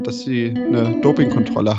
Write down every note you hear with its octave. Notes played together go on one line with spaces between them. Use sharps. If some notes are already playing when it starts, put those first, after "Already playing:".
Already playing: B3
B3
E4
D4
E4
D4
B3
C#4
B3
A#3